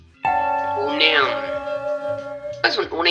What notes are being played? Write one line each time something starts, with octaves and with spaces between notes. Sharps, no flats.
C#4 D5 F#5 G5 A5